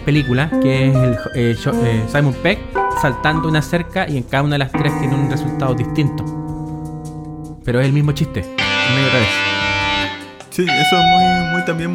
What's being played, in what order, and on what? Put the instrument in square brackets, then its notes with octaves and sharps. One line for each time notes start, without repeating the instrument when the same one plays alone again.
[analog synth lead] A6
C4
C4
D#5
G6
A#3
[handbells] G4 G5 [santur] B4
[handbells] A#5
C4 D6
[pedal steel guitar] D3 D#3 B3
[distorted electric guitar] D4 G4
[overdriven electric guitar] F#5